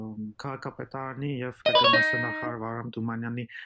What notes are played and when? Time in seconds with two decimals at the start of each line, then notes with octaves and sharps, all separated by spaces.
1.66 D#5
1.75 B4
1.84 C#5
1.93 D#4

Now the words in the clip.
քաղաքապետարանի եւ ԿԳՄՍ նախարար Վարամ Դումանյանի